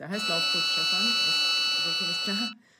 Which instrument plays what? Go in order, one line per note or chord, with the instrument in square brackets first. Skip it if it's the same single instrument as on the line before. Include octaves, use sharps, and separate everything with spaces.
[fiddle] E6 F#6